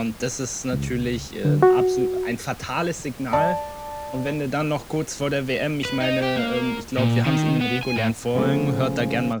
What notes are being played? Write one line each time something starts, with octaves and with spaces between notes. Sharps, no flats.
C#2
D3
F#4
D5 A5
B4
D#4
G4
A#3
A#2
D#3
B3
G#5
A2
C#3 F3 A3 B3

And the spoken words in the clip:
und das ist natürlich äh, absolut ein fatales Signal. Und wenn du dann noch kurz vor der WM, ich meine, ähm, ich glaube, wir haben es in den regulären Folgen, hört da gern mal